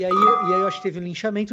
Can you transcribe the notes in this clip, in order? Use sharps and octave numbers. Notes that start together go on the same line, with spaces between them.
D#6
D6
D#6
F#5